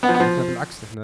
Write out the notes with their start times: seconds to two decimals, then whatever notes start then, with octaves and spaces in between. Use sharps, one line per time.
0.03 B3
0.09 F3
0.14 B3
0.20 F3